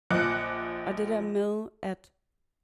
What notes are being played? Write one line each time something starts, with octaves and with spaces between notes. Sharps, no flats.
A#1 F3 D#5 D6 F#6 C#7